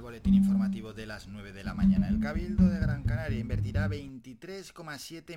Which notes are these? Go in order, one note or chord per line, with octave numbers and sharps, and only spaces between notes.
G3
G#3
G3
G#3
A3
G#3
F#3
C3
A#2
A2
G#2
G2